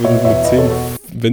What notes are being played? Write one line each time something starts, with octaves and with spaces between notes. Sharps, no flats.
B2 C#5 E5
E2 C#5 E5
E2 B4 D#5
A4 C#5
B2
F#4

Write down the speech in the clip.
würde, mit zehn, wenn